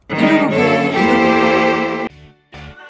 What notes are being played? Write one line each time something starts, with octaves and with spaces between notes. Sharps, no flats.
D#3 G3 G#3 D#4
F#2 D3 A4 C#5
E2 A#3 E4 G4 A4 C5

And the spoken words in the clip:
1599에 1599.